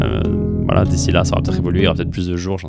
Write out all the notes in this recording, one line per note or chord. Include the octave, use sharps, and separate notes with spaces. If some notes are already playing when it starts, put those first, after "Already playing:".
Already playing: E1 E2 B2
G#3
E1 E2 C#3
F#3
G#3